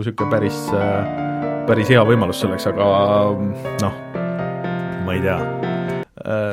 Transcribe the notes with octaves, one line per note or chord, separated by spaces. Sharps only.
D3 B5 C#6
A#3
F3 A5 B5
E5 F#5
D3 D#5 F5
D#5 F5
D3 D#5 F5
A#3 D5 E5
A#3 B4 C#5
C5
C#5
D3 C5
B4 C#5
C4 C5 D5
A3 B4 C#5
E3 C5
B4
C3
C5
C4 C5
C3
C3 C#5 D#5
C3
F3 D5 E5
C3 D#5 F5
F3
C3
C3
A#3 D#5 F5
F3 E5 F#5
C3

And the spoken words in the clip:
niisugune päris äh, päris hea võimalus selleks, aga noh, ma ei tea,